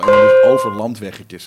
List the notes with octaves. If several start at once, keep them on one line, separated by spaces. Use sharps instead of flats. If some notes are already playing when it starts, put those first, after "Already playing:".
C6
C5
C6